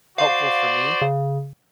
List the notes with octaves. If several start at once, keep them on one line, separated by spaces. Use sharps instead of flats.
F#4 C5 D5 F5
C#3